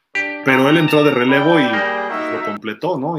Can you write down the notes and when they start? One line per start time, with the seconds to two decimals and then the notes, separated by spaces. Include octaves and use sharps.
0.15 D4 G4
0.48 C3 A#5
0.88 A5
1.28 E4 D5 G5
1.73 G3 A#3 G#4
2.10 D#4 F#4 A#4 E5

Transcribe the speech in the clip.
Pero él entró de relevo y pues, lo completó, ¿no?